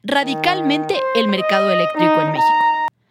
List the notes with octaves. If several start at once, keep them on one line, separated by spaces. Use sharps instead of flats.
D#3
C5
D#5
D#4
A#5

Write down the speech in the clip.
radicalmente el mercado eléctrico en México.